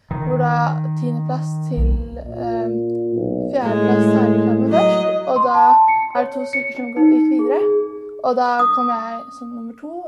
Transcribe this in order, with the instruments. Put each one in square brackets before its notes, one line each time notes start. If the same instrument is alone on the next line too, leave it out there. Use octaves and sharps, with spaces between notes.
[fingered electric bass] D#3
B1
[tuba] A#2
B1
[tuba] A2 [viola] G#3
[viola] F#3 D#5
[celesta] C6
A5
C#7
C#5
C#7
D#4
G#4
G#4
[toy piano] D#6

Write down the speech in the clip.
hvor da tiendeplass til um, fjerdeplass seiler sammen først. Og da er det to stykker som gikk videre. Og da kom jeg som nummer to